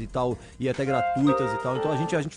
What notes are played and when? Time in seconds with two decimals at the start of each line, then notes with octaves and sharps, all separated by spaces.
0.87 C5 F5
1.27 G4 A#4 C5 D#6
1.75 D4 A4 G5 A5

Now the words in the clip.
e tal, e até gratuitas e tal. Então a gente, a gente